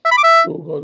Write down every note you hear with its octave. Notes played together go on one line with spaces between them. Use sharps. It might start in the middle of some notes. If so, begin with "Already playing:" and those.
E5
B5
D6
E5